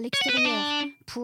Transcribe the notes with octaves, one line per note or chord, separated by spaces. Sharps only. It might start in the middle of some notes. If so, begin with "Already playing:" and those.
C#5
F#5
B4
D#5
D4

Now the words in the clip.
l'extérieur pour